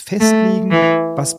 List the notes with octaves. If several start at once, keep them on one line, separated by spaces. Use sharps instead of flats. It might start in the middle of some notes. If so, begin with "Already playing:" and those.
A3
E3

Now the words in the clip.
Festlegen, was